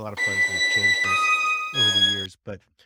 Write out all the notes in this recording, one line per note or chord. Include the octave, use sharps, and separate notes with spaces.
B6
D#6
G#6